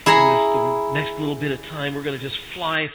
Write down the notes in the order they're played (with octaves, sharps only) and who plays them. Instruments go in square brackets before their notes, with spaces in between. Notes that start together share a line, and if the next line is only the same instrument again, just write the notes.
[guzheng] E4 G#4 C#5 A#5